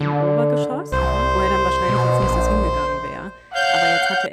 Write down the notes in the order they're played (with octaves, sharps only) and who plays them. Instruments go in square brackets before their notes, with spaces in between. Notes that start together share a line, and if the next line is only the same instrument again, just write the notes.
[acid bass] D3
[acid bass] C2 [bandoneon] C5
[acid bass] B2
A#1
[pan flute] C#5 [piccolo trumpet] F5 [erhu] F#5 [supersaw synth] G6